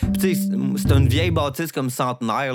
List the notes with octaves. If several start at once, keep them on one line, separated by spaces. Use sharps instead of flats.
G3
F2 A2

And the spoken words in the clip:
Puis tu sais, c'était une vieille bâtisse comme centenaire.